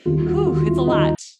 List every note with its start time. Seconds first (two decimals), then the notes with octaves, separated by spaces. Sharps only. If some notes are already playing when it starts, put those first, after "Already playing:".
0.05 D#2 D#3 G3 F4
0.27 F#4
0.47 D#2 D#3 G3 F4
0.67 E4
0.87 D#2 D#3 G3 D#4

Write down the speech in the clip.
whew, it's a lot.